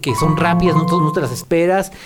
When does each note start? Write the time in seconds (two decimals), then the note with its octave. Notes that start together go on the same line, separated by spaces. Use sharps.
0.08 A2 B5
0.18 C#6
0.23 F3
0.37 A2
0.52 F3
0.65 B2 C6
0.76 C6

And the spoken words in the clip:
que son rápidas, no, no te las esperas.